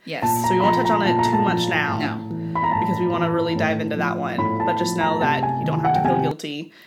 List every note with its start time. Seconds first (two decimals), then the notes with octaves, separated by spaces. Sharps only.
0.22 A#2 A5
0.44 A#5
0.60 B5
0.64 F3 A#5
0.85 A#5
1.05 A#2 A5
1.19 A#5
1.33 A5
1.48 F3
1.89 A2
2.30 E3
2.55 B5
2.64 A#5
2.72 A2 A5
3.14 E3
3.56 A2
3.97 F3
4.38 A2 B5
4.60 A5
4.81 F3
5.01 A#5
5.21 C3 A5
5.43 G#5
5.64 D#3
5.85 F#5
5.95 G5
6.04 C3 G#5